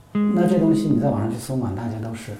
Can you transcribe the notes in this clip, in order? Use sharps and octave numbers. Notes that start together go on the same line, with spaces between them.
G#3